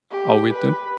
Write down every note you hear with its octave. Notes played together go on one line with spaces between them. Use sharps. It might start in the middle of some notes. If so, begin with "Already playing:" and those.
G4
B4